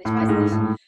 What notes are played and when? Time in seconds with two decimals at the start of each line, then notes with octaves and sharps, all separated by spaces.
0.05 A2
0.21 A2
0.29 G#2
0.52 A2